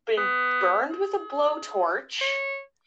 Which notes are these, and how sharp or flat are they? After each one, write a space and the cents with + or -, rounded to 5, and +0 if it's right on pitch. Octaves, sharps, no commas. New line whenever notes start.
B3 +15
G#4 +35
C#5 -15